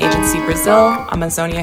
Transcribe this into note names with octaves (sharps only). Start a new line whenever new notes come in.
D#4 G#4 A5 B5 C#6
C#4
C4 A#4 F5 C#6 D6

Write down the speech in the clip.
Agency Brazil, Amazonia